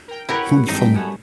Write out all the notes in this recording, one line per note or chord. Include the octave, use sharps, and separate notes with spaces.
A#4 G5
E4 G4 A#4 B4 C#5 F#5
G#1 G2 D#4 E5 G5
F#2 G3 B3 C#4 A4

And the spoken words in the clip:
und von,